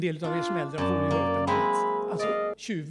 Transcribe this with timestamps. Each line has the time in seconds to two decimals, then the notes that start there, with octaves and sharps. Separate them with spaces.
0.24 D4 F4
0.78 F#2 D5 A5
1.11 A#3
1.47 G#3 C4 E4 B5
2.19 D5 D#5 F5